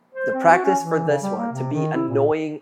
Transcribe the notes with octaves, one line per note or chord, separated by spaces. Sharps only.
C5
C4
F#4
C#4
E3
C#3
G3
A#3
C3
D#3
E4
A#2